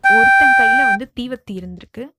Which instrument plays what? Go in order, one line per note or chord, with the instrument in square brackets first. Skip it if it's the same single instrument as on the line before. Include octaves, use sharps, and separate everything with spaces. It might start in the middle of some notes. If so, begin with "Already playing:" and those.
[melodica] G5